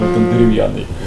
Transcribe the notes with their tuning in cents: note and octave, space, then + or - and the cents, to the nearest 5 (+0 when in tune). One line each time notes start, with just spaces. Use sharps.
F3 +30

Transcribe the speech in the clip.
він там дерев'яний.